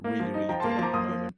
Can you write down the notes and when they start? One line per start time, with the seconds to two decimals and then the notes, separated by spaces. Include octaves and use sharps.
0.04 A#3
0.20 F3
0.34 D#4
0.49 F3 G5 A#5
0.60 A5 C6
0.64 A#3
0.71 A5 C6
0.78 F3 A#5 D6
0.93 A#3 C6 D#6
1.09 F3